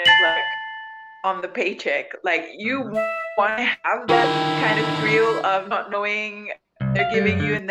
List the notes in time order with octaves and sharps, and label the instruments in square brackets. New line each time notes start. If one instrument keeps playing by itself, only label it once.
[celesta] A5 A6 C7 F#7
[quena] E5
[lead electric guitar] D3 D#3 [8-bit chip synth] E4 [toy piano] F4 G#4 A#5 [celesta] A#4 G5
[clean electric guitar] C2
F5
G3
F#2
D3